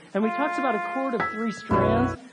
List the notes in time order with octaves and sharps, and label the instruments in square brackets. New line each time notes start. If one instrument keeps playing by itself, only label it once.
[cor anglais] F4
[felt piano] E6 G#6 B6
[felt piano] B1 F#2 B2 [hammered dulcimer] E4 B4 [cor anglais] F#4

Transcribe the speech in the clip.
And when he talks about a cord of three strands,